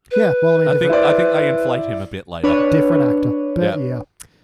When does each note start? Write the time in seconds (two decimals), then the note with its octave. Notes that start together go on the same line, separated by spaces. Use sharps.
0.11 B4
0.89 E4 C5 D5
2.44 D4 B4 C#5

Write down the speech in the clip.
Yeah, well, I mean, I different, think I think they inflate him a bit later. different actor, but yeah.